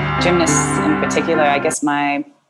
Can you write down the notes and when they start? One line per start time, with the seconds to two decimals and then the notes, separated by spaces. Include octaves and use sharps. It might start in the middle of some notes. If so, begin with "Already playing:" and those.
Already playing: D2 G#2 G3
0.18 C4
0.48 D3
0.76 G3
1.05 C3
1.34 F4